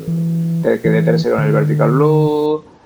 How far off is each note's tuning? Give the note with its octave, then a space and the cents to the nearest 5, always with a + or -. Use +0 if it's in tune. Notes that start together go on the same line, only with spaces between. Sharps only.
E3 +15
E3 -15
D3 +35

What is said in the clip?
Mm, quedé tercero en el Vertical Blue,